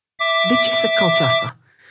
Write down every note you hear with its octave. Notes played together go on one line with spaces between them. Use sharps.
E5 D6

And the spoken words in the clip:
De ce să cauți asta?